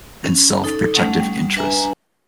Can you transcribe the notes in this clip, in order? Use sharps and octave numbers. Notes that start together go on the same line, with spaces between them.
C#4
D#4 A4
G3 A3 C#4 F#5
G3
D4 B4 E5 G#5 A#5